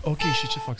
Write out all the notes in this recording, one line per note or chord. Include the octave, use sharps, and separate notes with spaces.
A4 G#5
A5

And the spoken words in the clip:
ok, și ce fac?